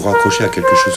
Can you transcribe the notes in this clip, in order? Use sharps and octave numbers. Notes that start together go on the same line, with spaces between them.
A#4
C5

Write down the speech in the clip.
raccrocher à quelque chose